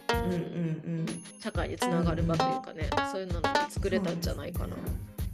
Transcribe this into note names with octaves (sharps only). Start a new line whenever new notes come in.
A#3
B3
C4
D4
C#4
C#4
D4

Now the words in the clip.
うんうんうん、社会につながる場というかね、うんうん、そういうのが作れたんじゃないかな。